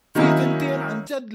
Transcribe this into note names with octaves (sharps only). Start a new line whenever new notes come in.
D#3 F#3 A#3 C#4 D#4 E4